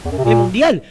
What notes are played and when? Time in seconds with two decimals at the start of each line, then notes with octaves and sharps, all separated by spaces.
0.05 E2
0.11 F#2
0.18 C3
0.24 A#2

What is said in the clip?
Es mundial.